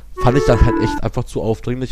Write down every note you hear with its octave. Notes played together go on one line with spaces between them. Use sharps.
F#4
A4
E4
D4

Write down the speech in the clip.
fand ich dann halt echt einfach zu aufdringlich.